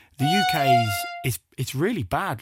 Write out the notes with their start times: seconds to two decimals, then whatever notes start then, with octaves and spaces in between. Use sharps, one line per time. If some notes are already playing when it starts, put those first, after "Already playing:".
0.23 F#5
0.61 F5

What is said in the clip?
the UK's it's it's really bad.